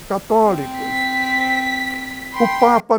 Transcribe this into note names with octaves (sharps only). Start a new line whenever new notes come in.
C4
B6
G5 B5 C6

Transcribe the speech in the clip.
católicos? O Papa